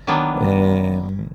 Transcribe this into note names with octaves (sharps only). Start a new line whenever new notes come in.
D#3 F#3 A#3 B3 D4